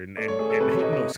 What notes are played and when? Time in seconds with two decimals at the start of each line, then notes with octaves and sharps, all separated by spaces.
0.17 A3 D5
0.28 C#5
0.39 A3 G#4
0.50 A4
0.60 C3 B4
0.72 C#5
0.82 C3 D#5
0.93 D#5